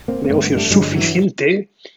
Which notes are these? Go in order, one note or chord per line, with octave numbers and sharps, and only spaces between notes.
A#3 C4
A#3
G2 D3 A3 B3
G3 A3
G2 D3 F#3 G#3
E3 F#3